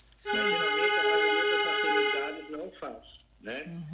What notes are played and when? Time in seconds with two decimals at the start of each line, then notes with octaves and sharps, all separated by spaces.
0.24 G#4 F#6 C7